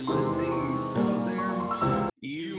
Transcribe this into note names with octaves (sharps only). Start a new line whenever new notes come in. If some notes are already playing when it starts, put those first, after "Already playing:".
E2 C3 D#3 G#3 C6
C#6
A#2 G3 A#3
C#6
C#6
C6
E6
C#2 C3 E3 E6